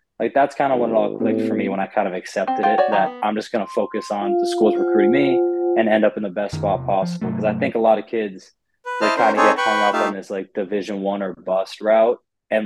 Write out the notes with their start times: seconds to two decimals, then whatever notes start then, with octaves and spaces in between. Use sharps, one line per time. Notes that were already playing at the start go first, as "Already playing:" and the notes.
0.72 G#1
1.20 A2 B3 C4 G4
2.48 C4
2.63 F4 G5
2.78 F#4 C#5 D5
2.92 D#3 F#3 A#5
3.06 B3
3.61 C6
4.21 F4 F5
4.75 F4 C5 F#5 G#5
6.52 F#2 D#3
6.73 E2 C3
7.02 F3
7.22 G#2 C3 F#3 A3
8.85 B4
9.01 E4 C5 D#5 A5 F6
9.17 C#4 A#4 C5
9.36 C4 D#4 G#4 A4 C#5
9.57 B4 G5 B5 C#6
9.93 A3 D#4 F4 G4 E5 F5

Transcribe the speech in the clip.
Like that's kind of when it all clicked for me when i kind of accepted it that i'm just going to focus on the schools recruiting me and end up in the best spot possible. Because i think a lot of kids like kind of get hung up on this like division one or bust route and